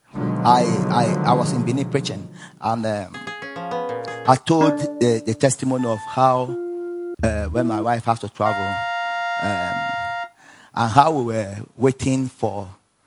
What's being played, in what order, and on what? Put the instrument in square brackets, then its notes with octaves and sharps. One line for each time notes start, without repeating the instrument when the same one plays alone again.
[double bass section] B2 D3 D#3 F3 F#3 G#3
[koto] G#4
G#4
C#4
F3
B3
A#2
G#4
A3
[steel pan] D4
[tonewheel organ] A5
F4
D#2
E4
[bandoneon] F5 A#5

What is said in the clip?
I, I, I was in Benin preaching, and um, I told the, the, testimony of how uh, when my wife has to travel, um, and how we were waiting for